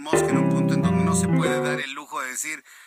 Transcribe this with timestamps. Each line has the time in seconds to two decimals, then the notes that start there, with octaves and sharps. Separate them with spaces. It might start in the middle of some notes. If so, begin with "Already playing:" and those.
0.13 D#2 F4 G4 A4 D5 G5
0.29 C3 E3 F#3 G3 C4 C#4
0.82 B1 F#2 F3 G3 D4
1.29 E3 C4
1.43 D3 B3 F#4 A#4 C5